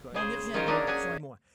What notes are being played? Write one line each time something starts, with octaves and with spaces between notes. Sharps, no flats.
C#3 G#4 C5
D#3 C#4 D#4 F4 A#4 C5
F#3 A#3 C#4 D4 G#4
C#4 F#4 G#4 G#5